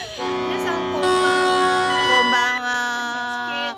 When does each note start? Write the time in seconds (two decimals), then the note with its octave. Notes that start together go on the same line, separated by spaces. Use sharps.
0.18 F#2 B2
1.03 F#4
1.90 B5